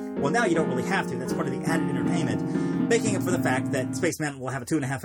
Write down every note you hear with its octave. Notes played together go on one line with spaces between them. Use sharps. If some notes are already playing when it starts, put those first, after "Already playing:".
Already playing: G#3 C4
F#3 A#3
F3 G#3
G#3
D#3 F#3
C#3 F3
C#3
C3 D#3
C#3 F3
F3
C3 D#3
A#2 C#3
C3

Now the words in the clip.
Well, now you don't really have to. That's part of the added entertainment making up for the fact that Space Mountain will have a two and a half